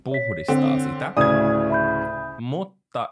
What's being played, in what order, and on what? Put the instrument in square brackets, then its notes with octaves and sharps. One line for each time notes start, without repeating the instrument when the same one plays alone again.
[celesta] C#5 B6
[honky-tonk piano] D3 C4
[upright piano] D2 A2 C#3 [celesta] D5 [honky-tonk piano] D#6 G#6
[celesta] E5 B5 G6